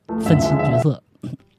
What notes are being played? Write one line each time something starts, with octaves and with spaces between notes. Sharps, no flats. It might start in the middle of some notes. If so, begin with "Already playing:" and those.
F3 A3
F#2 E5
D3 F3 G#3
E5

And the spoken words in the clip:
愤青角色，